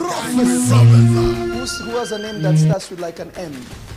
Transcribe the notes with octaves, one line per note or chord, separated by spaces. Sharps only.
B3
A#2
F4
F6
G6
D#3